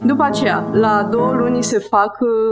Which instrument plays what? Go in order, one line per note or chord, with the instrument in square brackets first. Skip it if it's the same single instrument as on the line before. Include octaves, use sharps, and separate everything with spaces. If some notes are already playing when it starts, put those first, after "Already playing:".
Already playing: [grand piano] A2
E3 G#3
A2
E3 G#3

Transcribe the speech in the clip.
După aceea, la două luni se fac uh,